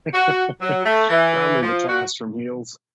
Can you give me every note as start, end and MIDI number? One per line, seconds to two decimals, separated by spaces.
0.12 0.43 66
0.60 0.80 54
0.84 1.05 57
1.10 1.58 52
1.62 1.83 53
1.88 2.01 66